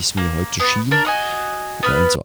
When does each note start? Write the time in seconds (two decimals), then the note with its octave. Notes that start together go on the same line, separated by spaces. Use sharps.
0.17 A#3
0.60 B3
0.91 D4 A#4
1.05 F#4 D#5 G#5
1.83 B3 B4 F6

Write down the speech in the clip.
es mir heute schien oder ein so